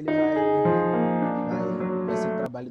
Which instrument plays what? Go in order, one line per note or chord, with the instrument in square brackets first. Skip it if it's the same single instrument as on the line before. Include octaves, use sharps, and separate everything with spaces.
[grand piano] D#4
G#4
F3
A#3
D4
F#3
F#3
A3